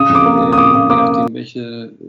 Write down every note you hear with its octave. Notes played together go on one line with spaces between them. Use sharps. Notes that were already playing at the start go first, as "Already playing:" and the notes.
Already playing: C#3 D#6
F2
D6
A#3
A#3
D#6
C#3 D6
C#3
A#3 D6